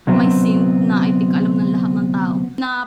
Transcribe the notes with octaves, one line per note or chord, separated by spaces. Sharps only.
D2 C3 F#3 B3 C4